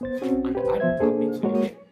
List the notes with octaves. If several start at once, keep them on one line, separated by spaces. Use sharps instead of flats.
B3 C5 A6
C4 C#4 F#4
G4 B4 C5
F3 B3 C5 E5 G#6
A#3 D4 G#4 A4 C5
G#3 A#3 F#4 A#4 C#5